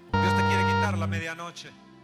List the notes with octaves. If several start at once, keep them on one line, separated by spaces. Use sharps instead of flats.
G2 A#4